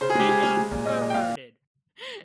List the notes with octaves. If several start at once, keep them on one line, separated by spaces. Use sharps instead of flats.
C#3 C5
G#4
G#3 G4
C#3 G#4
G#3
G#3
A#2
A#2 D#5
A#2
G5
A#2 F5